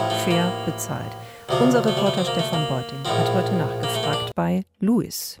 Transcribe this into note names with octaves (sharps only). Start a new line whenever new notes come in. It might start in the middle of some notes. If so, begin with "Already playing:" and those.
Already playing: A1 A2 F3
A3
A#3
D2 C3 F3
A3
G3
A3
C4
A#3
A3
A#3
A#1 A2 F3 C4
A#3
A3
A#3
D4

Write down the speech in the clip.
fair bezahlt? Unser Reporter Stefan Beuting hat heute nachgefragt bei Louis.